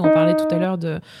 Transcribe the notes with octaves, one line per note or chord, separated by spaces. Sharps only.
D#4